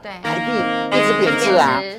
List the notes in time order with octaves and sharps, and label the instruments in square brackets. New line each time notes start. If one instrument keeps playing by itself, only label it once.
[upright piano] D#3 [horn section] A#3
[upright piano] C4 D#4
[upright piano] D#3 [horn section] G#3
[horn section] A#3 [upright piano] C4 D#4
[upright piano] A#2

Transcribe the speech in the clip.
对台币一直贬值啊。